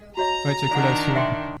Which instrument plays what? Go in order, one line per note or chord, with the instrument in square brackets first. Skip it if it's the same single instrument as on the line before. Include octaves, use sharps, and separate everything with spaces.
[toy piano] F#4 C#5 D#5 [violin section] A#5
[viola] D#3 D4 [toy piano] D5 F#5
[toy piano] E5 G5 C6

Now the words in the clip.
Ouais, Tiakola aussi, ouais.